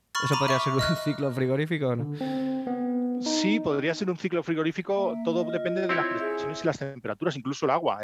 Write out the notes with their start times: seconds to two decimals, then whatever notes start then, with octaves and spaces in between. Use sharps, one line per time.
0.15 B5 C#6 F6 A6
0.32 A#5 B5 D6 D#7
0.48 E5 C#6 D6
0.79 D#5 F6 F#6
2.00 D3
2.21 C4
2.67 B3
3.26 D#4
4.97 A#3 E5
5.34 D#5
5.49 F4
5.89 C4 E4 C#5
6.20 G#4 E5